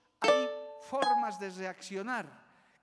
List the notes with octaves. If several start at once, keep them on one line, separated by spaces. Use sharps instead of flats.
A4 D5
G#5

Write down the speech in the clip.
hay formas de reaccionar.